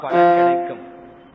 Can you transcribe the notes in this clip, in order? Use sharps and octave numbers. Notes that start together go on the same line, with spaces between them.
F3